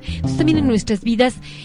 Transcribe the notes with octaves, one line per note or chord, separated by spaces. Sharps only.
E2
C3
C3
F#2 A3 B3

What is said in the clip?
Entonces también en nuestras vidas